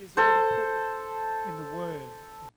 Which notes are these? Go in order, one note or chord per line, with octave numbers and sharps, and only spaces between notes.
A4 C5